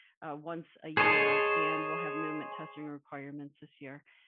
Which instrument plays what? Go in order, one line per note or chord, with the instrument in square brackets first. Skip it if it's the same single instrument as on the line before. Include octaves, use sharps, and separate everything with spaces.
[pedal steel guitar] G#4 C5 C#5 D#5 A5